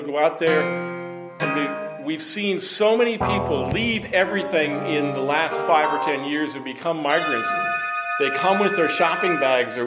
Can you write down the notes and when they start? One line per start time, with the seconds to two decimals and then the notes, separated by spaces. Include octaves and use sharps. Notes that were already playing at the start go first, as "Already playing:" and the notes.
0.47 C3 F3
1.40 D#3 G#3 D#5
3.20 E2 B2 F#3 G3 G4 D#5
4.23 G3 E4
4.37 C#4
4.56 C#3
4.71 G3 D#5
5.51 D3 A#3 G4
5.83 C5 G5 A#5 C#6
7.08 F5 D#6 F#6 A6 D#7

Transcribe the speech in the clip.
to go out there and be we've seen so many people leave everything in the last five or ten years and become migrants. They come with their shopping bags or